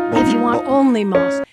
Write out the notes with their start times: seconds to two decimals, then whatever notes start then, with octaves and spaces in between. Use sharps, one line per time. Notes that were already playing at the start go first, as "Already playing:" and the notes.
Already playing: D#4 F4
0.16 D#4
1.15 C#4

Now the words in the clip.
If you want only moss.